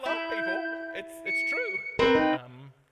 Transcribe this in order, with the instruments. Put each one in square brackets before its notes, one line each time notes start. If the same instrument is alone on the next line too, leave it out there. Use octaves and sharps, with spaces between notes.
[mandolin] E4 [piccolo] G6
[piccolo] C#7
[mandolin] C4 B4 [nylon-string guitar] A#4
[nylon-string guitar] D#4 [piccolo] G5